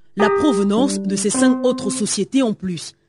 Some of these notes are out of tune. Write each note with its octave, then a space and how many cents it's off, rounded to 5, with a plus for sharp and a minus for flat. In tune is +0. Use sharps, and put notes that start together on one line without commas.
G4 +25 A#5 -10 D#6 +0
G3 +0 D4 +0
C4 -40 C5 +0 C6 +0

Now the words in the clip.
la provenance de ces cinq autres sociétés en plus.